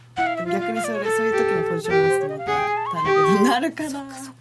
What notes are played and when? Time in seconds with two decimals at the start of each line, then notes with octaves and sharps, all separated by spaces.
0.17 E4 F#5
0.27 F5
0.37 E5
0.46 F4 F5
0.60 F5
0.75 F5
0.84 D5
0.95 C#5
1.04 A4
1.33 G4
1.84 A4
1.90 G4 A#4
2.00 B4
2.09 C5
2.20 C#5
2.29 D#5
2.38 F5
2.47 G#4 F#5
2.58 G5
2.67 G#5
2.77 A5
2.86 C#6
2.95 C6
3.05 G4 C#6
3.15 D#6
3.24 C#6
3.34 C6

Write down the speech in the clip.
でも逆にそれそういう時にポジション持つとまた大変なことになるから